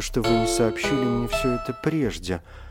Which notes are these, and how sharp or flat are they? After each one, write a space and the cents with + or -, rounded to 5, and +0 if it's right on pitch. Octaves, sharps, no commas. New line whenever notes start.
F4 -20 A4 +0 C#5 +0
G#3 -40 B4 +0
E5 +0 A5 -5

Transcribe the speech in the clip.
что вы не сообщили мне все это прежде.